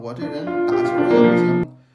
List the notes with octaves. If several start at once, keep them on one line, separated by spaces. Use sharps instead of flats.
D4
F4
G4
F4
D4
A#3
F3